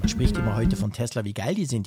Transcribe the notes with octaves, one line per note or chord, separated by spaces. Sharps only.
A#3
G#3
F3
G3